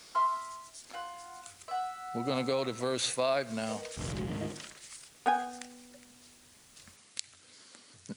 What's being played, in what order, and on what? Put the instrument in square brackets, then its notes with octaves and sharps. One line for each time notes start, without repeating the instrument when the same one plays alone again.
[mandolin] E5 C6 F6
F4 F#5
E5 F#5
[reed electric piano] A#4 B4 D#5
[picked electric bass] F1 A#1 D#2
[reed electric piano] G#3 F#4
[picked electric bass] D2 G#2 D#3 [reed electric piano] B2 D3 C4
[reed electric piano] D#4 F4 D#5
[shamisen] B3 G5 G#5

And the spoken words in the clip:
We're going to go to verse 5 now.